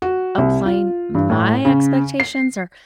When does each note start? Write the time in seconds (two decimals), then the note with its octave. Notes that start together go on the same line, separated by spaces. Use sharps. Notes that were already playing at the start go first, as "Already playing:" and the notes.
0.02 F#4
0.38 C2
0.66 F4
1.15 G2
1.30 A2
1.65 C#3
2.20 C7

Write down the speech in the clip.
applying my expectations, or